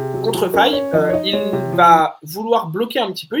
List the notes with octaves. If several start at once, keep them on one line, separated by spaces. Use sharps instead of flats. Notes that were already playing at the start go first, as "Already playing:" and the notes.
Already playing: C3 G#4
F#3
F#3
C#4 A#4
C#4 C#5
F3 D#5
C#5
D#4 D#5
G#3 C#5
C3
F3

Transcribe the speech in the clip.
Contre faille, il va vouloir bloquer un petit peu.